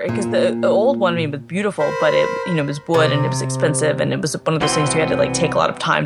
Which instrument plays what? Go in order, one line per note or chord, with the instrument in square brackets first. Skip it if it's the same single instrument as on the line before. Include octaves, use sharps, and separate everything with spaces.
[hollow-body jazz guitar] A#2
[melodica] A#4 C5 B5
[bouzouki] C3
[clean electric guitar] C2 B2 E3 B3 C4 C6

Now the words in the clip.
because the old one, I mean, was beautiful, but it, you know, it was wood and it was expensive, and it was one of those things you had to like take a lot of time